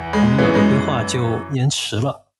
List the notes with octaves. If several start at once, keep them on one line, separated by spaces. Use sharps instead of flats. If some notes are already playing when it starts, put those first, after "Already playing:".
Already playing: E2 E3
G#3
F#2 E3 B3
G#3